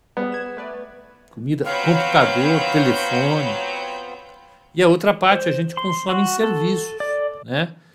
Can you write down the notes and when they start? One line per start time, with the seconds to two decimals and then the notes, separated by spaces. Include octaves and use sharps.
0.17 G3 B3 G#4
0.32 G#6 E7
0.57 A3 B4 D5
1.65 F#3 B3 C4 F4 C#5 F5 B5 G6
5.32 C5
5.77 C6
6.09 F#4
6.44 A4
7.00 D5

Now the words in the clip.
comida, computador, telefone, e a outra parte a gente consome em serviços, né?